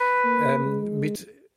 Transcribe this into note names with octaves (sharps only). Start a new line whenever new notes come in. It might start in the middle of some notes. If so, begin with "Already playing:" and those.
Already playing: B4
A#3
G#3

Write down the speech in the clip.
ähm, mit